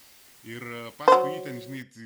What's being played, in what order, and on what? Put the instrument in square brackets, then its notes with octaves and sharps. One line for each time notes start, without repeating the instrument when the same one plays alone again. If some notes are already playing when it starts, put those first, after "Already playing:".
[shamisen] F#3 C5